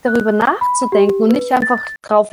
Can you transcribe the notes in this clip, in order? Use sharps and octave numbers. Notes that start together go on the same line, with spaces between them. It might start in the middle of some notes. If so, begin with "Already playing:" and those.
F#6
B5
G4
B4
A6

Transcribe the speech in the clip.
darüber nachzudenken und nicht einfach drauf